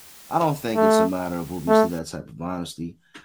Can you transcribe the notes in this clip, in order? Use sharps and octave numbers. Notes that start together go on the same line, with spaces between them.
A3
A3